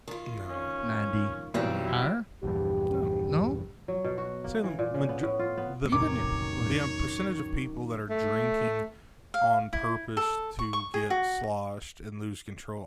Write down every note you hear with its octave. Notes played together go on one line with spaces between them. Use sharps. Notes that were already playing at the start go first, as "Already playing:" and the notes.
D#3 F4
C#4
B1 E3 F#3 G3 C4
E4
A#1 E2 G2 G4
F#3
B2
F#4
A#3
E3
A#2
C#3
B3
A2
F4
B3
E1 F#2 A2 C3 D#3 C#5 D6
A3
F5
E4
A4
C#6
C#6
G#4
F#4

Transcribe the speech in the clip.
No, 90. no, Higher? no. No? Say the major- the Even if. The percentage of people that are drinking on purpose to get sloshed and lose control.